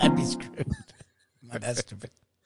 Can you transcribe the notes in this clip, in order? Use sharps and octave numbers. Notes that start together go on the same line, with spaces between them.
F3 G#3 B3 C#4 D#4 F4